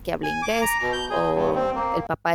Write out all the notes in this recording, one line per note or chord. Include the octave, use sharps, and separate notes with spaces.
G#5
D6
A#5
B2
G6
G#4
G2
C4
A#3